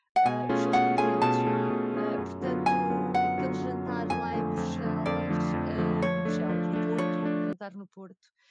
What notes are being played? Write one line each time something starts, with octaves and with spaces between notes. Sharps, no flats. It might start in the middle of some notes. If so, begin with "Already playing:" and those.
F#5
B2 G#5
A3 C#4 F4 G#4
B2 F#5
A3 C#4 F4 G#4 G#5
B2 A5
A3 C#4 F4 G#4
B2
A3 C#4 F4 G#4
F#2
D3 F#3 B3 F4
F#2 G#5
D3 F#3 B3 F4
F#2 F#5
D3 F#3 B3 F4
F#2
D3 F#3 B3 F4
F2 G#5
D3 F3 A3
F2
D3 F3 A3
F2 D5
D3 F3 A3
F2
D3 F3 A3
F3 C#5
A3 D4
F3
A3 D4
F3 C#5
A3 D4